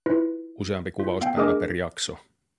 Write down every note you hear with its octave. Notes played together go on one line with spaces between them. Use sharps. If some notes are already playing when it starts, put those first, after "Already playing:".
E4 F4 B4
F4
B3 F5 G5
A3 D4 G#4 A#4 D#5 D6